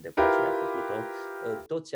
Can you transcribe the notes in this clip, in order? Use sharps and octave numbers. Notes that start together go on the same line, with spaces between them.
E4 F4 G4 A#4 B4